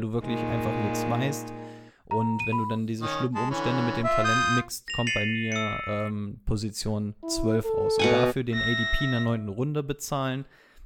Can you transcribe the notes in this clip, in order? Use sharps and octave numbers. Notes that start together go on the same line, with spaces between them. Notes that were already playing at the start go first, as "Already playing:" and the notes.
A#2 D#3 G#3
A#5
D#7
B5
D#3 C#4
G#3 A5
D3 E3 C#4
F4 E5
D#6 G6
A#6 F7
A6 C7 C#7 D#7 F#7
E6 C#7
E4
A4
B2 F#5 G#5
E5 A#6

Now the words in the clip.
du wirklich einfach nichts weißt. Und wenn du dann diese schlimmen Umstände mit dem Talent mixt, kommt bei mir ähm, Position 12 raus. Und dafür den ADP in der neunten Runde bezahlen,